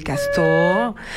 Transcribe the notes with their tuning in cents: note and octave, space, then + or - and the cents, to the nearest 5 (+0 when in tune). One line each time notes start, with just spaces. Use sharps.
C#5 +40